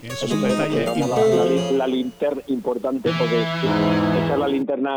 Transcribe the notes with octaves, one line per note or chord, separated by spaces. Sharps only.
C#5
G#3
D#4
A#1
F5
B3
A3
F3
C#3
E3
E2 G#2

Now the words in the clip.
eso es un detalle importante. La, linterna importante, porque echar la linterna